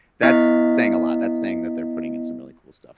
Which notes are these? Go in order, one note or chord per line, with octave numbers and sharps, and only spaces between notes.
B3 E4 D#5 B6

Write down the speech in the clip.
that's saying a lot. That's saying that they're putting in some really cool stuff.